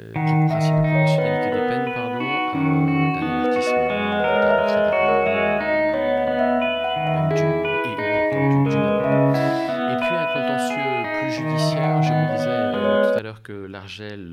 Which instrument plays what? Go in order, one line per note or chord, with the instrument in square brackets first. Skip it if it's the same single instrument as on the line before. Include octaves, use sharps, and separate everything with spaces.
[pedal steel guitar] D#3 [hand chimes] F#5
[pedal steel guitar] D#3 [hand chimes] E5
[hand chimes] D#5
[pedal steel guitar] D#4
[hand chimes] C#5
[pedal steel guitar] B3 [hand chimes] B4
[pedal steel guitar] B3 [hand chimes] A#4
[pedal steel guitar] B4
[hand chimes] D#4 [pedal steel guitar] F#4
[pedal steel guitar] D#3 [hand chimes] C#4
[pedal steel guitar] F#4
[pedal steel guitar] B3 [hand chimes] D#4
[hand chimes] B4
[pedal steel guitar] F#4
[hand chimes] D#5
[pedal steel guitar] G#3 [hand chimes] D#5
[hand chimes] F#5
B4
[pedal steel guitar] A#4 [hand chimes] C#5
[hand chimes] D#5
E5
[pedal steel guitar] G#3 [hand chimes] D#5
[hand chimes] D#5
[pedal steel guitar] F#4 [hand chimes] C#5
[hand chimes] A#4
[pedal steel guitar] G#3 [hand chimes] E5
[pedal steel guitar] D#4 [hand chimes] D#5
[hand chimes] D#5
[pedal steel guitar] B3 [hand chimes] C#5
[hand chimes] D#5
[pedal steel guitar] B3
[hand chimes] E5
[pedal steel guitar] B4 [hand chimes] E5
[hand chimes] F#5
[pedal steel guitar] D#3
[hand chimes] E5
[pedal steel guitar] E4 [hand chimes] G#4
[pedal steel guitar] B4
[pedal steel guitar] D#4 [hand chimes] G#4
[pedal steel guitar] C#3
[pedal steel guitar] G#3 [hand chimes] A#4
[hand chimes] B4
[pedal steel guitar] C#3 [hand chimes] E5
[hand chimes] D#5
[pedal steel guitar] E4 [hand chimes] F#5
[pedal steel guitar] B3 [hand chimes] E5
[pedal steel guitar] B4 [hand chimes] E5
[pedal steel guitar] B3
G#4
D#4
[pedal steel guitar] D#3 [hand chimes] D#5
[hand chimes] D#5
E5
[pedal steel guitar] D#3
[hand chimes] F#5
[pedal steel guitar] B3 [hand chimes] D#5
[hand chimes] C#5
[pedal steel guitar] B3
[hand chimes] D#5
[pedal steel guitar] G#3 [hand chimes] B4
[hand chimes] C#5
B4